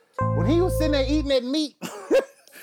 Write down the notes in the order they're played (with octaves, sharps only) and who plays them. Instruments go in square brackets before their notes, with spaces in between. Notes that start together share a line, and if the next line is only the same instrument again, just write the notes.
[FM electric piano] A1 C5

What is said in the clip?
When he was sitting there eating that meat,